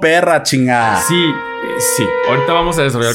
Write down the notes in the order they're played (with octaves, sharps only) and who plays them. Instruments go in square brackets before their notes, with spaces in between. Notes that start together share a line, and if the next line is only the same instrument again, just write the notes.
[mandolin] C4 [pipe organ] A#4 [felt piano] C6 G#6
[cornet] B4
[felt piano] G#4 [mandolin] A4 G5 B5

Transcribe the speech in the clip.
perra, chinga. Sí, eh, sí. Ahorita vamos a desarrollar